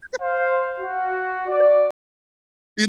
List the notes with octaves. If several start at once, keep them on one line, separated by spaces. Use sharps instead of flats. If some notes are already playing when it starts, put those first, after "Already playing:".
C5 F5
F#4
D5